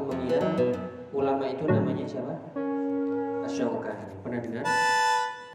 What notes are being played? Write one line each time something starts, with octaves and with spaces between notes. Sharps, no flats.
F2
E3
F#3
B2
F#2
A2 D3 F#3
C#4 A#4
B4 A5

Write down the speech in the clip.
mengira ulama itu namanya siapa? Asy-Syaukani. Pernah dengar?